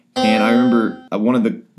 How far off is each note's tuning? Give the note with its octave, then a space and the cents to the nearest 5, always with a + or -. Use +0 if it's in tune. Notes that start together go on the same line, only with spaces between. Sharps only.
C4 -25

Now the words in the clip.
And I remember uh, one of the